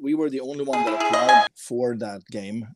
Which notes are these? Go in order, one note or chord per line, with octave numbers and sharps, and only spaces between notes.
G#4
E4
G#4
D#5
G#5